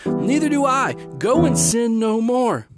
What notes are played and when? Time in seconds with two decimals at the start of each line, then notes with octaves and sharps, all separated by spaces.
0.06 E3 G3 B3
1.34 E2 C#3 E3 B3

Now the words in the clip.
neither do I. Go and sin no more.